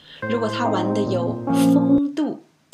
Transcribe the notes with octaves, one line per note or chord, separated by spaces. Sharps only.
A2 C5
A3 C4 D#4
A#2
F3 A#3 C#4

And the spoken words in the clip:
如果他玩的有风度，